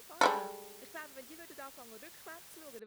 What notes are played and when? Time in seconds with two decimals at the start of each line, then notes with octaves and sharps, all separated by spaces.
0.21 G3 G#3 A4